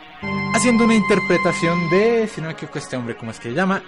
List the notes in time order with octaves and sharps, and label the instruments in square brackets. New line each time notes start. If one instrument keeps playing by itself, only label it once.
[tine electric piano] G1 G3 A5 [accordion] C6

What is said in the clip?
haciendo una interpretación de, si no me equivoco, este hombre, ¿cómo es que se llama?